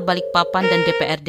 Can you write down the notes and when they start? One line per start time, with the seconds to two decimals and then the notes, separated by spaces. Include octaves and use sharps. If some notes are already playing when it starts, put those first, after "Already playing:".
Already playing: G#4 A#4 C5
0.10 C#5
0.62 A#4 C5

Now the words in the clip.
Balikpapan dan DPRD